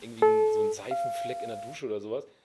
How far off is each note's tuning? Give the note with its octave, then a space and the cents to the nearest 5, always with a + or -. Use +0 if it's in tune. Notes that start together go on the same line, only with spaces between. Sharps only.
A4 -30
F5 -25